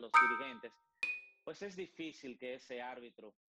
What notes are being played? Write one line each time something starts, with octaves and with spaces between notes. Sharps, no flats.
A#5 D#6 E6 G6 C#7 D7
D#7